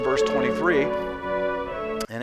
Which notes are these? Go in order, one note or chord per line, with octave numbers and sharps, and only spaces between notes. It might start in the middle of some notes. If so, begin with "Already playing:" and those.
Already playing: A4 C#5
F#3 A3 D4
F#3 C#4 B4 D5
F#3 C#4 B4 D5
D3 A3 D4 C#5 E5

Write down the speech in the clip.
verse 23, and